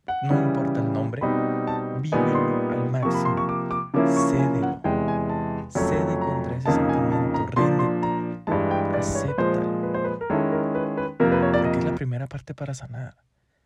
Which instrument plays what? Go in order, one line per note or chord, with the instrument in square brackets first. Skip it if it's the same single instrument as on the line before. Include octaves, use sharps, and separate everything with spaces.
[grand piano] F#5
C#3 E3 G3
B2 G3 C4 D#4 B5
A5
A#2 G3 B3 D#4 G#5
C6
C3 F3 A#3 C#6
B5
C6
C#6
D6
D6
C#3 F3 A#3 C#4 E4 D6
C#6
G#5
F#5
E2 C3 E3 G#3 G5
G#5
A5
F2 C#3 F#3 A3 C#4
A#5
F2 C#3 F3 A#3 D#4 A5
G#5
A5
A#5
A#2 F3 A#3 D4 C6
C6
A#5
G2 E3 G#3 A5
G5
D5
C#5
B4
A#2 F3 G#3 C5
B4
C5
B4
A#4
D#3 G#3 C#4 E4 A4
A#4
B4
B4
F2 C3 F3 A#3 A#4
B4
C#5
D5
D#5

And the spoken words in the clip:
no importa el nombre, vívelo al máximo, cédelo, cede contra ese sentimiento, ríndete, acéptalo, porque es la primera parte para sanar.